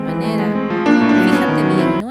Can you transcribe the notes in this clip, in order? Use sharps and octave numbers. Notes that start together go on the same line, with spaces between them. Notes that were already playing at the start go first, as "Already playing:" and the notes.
Already playing: G#3 C4
E3
A3
G#3
C4
F3
A#3 D4
A2
D4
F#3
B3 C#4
D#3
F#3
C4 E4